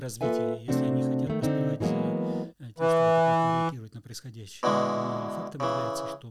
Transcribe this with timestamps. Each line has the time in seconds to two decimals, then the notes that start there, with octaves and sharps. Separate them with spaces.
0.21 A#3 F4 A4 B4 E5 G#5
0.68 C3 D#3 A3 C4 D4 F#4
1.27 D#3 A3
1.43 D3 C4 D#4
1.80 E3 F#3 G#3 A#3 B3
2.78 E3
4.63 B2 D3 E3 G#3
5.60 C#3 E3